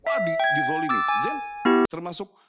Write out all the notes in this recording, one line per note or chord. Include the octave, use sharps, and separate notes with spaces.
E5
G5 G#6
D6 E6 A6
G#5
B3 E4 G4